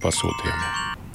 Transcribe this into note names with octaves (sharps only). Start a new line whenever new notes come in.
C7 C#7
A#5 D6
C6 E7
A#5 F6 F#6 A6 A#6
A#5 C6 D6 G6 D7 F#7
C#6 G6 F7 F#7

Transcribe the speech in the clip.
pasūtījumiem.